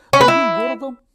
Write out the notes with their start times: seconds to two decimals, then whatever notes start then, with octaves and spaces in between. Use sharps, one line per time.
0.13 C#4
0.21 B4
0.28 E4